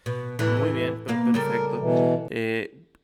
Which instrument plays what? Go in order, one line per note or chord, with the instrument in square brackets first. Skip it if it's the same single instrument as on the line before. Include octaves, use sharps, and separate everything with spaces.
[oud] B2
E2 A2 E3
B2 A#3 F5
[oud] C#3 G3 A4 [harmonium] A#4
[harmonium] B2 E3